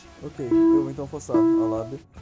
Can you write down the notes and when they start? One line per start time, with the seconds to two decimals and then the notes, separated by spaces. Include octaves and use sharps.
0.51 E4
1.34 E4